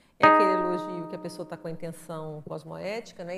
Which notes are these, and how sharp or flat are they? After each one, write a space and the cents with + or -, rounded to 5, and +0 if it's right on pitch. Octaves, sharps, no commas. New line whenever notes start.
D#4 +0 G#4 +0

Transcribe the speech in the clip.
é aquele elogio que a pessoa está com a intenção cosmoética, né?